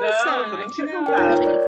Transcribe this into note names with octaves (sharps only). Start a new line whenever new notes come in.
D6
A#4 G5
D#4 F4 C#5 A#5
A#4 C#5 D5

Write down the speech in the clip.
Nossa, não, não tinha contado.